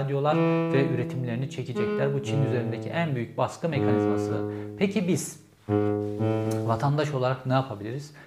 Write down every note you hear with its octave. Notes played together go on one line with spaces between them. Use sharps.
E3
G#3
A2
G#2
G#2
A2